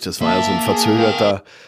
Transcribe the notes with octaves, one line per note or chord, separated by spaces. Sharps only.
A#3 E5 A5
G#4
A#4 F5 G5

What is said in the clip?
Das war ja so ein verzögerter